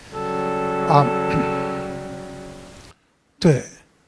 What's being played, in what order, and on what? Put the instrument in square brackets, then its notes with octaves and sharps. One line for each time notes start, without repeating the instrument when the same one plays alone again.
[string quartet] C#3 F#3 G3 [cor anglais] A4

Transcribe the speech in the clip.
啊，对，